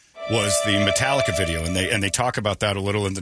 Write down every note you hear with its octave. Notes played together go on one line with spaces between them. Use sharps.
D5 E5 D6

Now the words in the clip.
was the Metallica video, and they and they talk about that a little in the